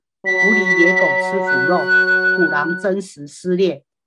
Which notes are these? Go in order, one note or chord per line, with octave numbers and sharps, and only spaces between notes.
F#3 B6
F#6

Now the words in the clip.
狐狸野狗吃腐肉，虎狼争食撕裂，